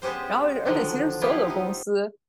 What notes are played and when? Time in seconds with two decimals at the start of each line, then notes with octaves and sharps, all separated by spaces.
0.02 G#3 B3 C#4 G4 C5
0.65 D3 D#3 F3 F#3 D4
1.21 F3 B3 E4 F4 G4
1.50 D#4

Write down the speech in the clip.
然后而且其实所有的公司。